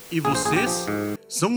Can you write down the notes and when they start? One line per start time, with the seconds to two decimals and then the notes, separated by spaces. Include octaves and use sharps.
0.25 A#1 G#4
0.35 C5
0.45 A#1 G#4
0.56 G4
0.66 F3
0.88 G#2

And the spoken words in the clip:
e vocês são